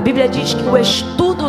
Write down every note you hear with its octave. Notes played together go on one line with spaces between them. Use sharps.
B3
G3
D3
A#3
G3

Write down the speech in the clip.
Bíblia diz que o estudo